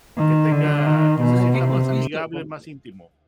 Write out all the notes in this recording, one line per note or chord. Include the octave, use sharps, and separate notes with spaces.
D#3
D3
D#3
B2
C3